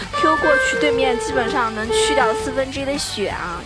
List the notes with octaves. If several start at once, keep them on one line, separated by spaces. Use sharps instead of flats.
D5
C5
A#4
A4
G4
A4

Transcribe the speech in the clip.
Q 过去，对面基本上能去掉四分之一的血啊！